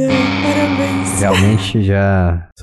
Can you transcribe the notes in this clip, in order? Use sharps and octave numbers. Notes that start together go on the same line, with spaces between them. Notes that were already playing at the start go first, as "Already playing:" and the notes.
G2 C#4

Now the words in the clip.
Ai, ai, parabéns. Realmente já.